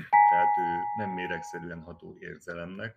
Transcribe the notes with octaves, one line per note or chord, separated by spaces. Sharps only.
G#5 A#5 B6